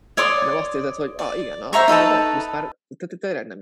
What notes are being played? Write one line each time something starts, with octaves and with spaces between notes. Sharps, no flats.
C#5 D5 C6 D#6
D5
C5 E5 A#5 C#6
D#4 A4 B4 A5